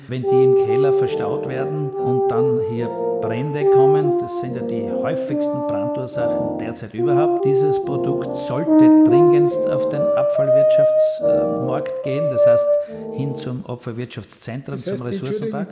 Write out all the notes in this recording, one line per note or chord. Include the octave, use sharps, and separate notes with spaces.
G4
G4
D#2 D#3 G3 A#3 A4
G4
G4
A4
A2 F3 A#3 A#4
A4
G4
F4
G2 F3 A#3
C4
D4
F2 D#3 A#3 D4
F4
G4
D2 C3 F3 A#3 F4
D4
D#4
F4
D#2 D#3 A3 C5
D5
D#5
D#2 D#3 A#3 D5
C5
D5
D#2 D#3 A3